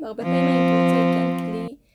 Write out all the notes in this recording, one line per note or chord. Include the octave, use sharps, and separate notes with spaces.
F3 C4